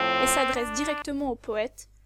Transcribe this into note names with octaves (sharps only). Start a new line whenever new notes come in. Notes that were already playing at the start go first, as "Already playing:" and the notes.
Already playing: A2 F3 C4
D4